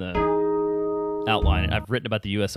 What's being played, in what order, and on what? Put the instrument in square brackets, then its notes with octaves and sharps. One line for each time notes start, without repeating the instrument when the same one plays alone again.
[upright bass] E3 [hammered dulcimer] D#4 [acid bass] G#4
[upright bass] D#2 G#2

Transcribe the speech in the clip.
the outline. I've written about the U.S.